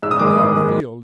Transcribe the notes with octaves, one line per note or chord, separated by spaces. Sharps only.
G#2 E6
D#6
D#3 G#3 D6
D#6
G#2
D#3 G#3